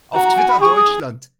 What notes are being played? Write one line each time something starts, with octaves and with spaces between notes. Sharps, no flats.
F#4 A#5
A#5
G#5
B5
G#4 C#6
D#6